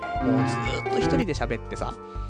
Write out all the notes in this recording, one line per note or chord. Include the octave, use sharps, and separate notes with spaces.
F5
C3
A#2
C#7
G4
E3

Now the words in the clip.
もうずーっと一人で喋ってさ、